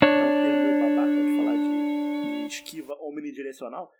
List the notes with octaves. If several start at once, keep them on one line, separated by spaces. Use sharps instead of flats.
D4 C#5